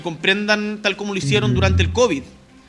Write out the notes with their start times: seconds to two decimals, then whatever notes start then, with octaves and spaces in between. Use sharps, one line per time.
1.23 C#3
1.34 B2
1.45 B2
1.56 F2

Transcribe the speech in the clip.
comprendan tal como lo hicieron durante el COVID,